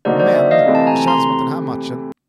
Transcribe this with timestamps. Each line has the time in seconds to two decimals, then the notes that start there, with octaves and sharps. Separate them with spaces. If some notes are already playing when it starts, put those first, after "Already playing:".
0.05 D3 F#3 A#3 D#4 F#4 C5 D5
0.20 C5 D5
0.36 D5 E5
0.51 D#5 F5
0.66 C3 E3 A3 C4
0.75 A5
0.87 G#5 A#5
1.07 A#5 C6